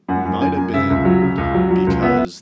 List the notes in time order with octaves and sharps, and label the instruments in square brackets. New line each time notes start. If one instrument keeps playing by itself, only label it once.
[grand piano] F#2 F#5
F#2
F#2 G#5
F#2
C#3 E5
C#2
F#3
C#3
C#2
F#3
F#3
C#2
B3 E5